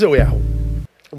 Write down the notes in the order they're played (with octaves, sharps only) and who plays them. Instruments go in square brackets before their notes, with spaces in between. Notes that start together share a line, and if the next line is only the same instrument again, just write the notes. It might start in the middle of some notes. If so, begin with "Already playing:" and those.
[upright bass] A1 D3